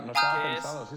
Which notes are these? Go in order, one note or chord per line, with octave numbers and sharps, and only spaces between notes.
F5 G#5 A#5 D#6 F6 G6